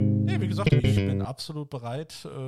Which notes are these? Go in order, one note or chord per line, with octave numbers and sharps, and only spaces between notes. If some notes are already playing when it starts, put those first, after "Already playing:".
Already playing: G#2 C3
D#3
B2 D3
G#2 C3
G2